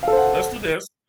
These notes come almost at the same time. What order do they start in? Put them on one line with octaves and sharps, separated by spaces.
F5 A4 C5 F#5